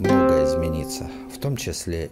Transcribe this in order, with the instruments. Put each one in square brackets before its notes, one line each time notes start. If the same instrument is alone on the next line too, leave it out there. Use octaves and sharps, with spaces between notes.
[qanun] C4 G4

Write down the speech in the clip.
многое измениться, в том числе